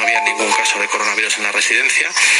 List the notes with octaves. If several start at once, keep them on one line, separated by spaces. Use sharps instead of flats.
F5
A5
G4
A#4
A5